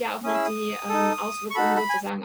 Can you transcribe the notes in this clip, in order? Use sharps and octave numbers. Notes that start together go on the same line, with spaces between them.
C#4 E4 G#4 D#6
E6
D#6
D#4 A4
C#6
D#4 F#4 A4 B5
B5
G#5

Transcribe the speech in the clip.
ja auch noch die ähm, Auswirkungen sozusagen